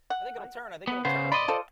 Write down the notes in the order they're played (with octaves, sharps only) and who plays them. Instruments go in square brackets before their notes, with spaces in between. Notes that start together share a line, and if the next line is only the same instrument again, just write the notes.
[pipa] F#5
[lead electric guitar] B3
[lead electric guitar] C#3 C5 [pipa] B3
[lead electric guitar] D5 D#5 [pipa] B5 C6
[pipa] F4 A4 C5